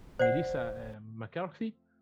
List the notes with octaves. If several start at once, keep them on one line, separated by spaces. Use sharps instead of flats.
C5 D5 F#5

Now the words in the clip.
ميليسا آه ماكارثي.